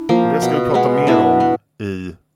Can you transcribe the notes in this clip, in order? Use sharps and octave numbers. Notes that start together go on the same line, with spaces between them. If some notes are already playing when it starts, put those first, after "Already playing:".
Already playing: D4 E4
F3 A#3
B2
G#3 B3
B2 D4 E4
B3